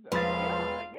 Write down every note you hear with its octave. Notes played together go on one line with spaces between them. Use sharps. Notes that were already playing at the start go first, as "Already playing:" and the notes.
E1 F3 F4 B4 F5 B5 A6